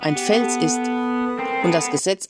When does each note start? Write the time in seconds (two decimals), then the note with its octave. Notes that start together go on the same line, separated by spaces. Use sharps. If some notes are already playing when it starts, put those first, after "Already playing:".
Already playing: B3
0.16 G4
0.41 A4
1.39 C4 A#4
1.63 B3 A4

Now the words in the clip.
ein Fels ist und das Gesetz